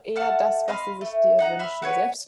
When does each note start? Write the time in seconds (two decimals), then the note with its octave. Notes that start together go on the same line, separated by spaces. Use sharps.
0.16 A3 F#5 A5 F6
0.68 D#5 F5 B5 C6
1.01 A3
1.39 D#4 F#5 A#5
1.59 E5 B5 E6 F6
1.82 F#4 B4 C#5